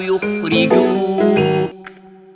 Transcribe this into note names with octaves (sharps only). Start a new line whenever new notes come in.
G#3 D7
A2 C4
F#3 B3 E4 G#4 A4
G3
G#3 E4
G#1 D#7 F7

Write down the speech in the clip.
يخرجوك